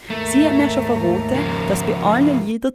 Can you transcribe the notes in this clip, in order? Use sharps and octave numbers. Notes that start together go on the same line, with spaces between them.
D#2 G#2 A3 A#4
C#3 F3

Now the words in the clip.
Sie hat mir schon verraten, dass bei allen Liedern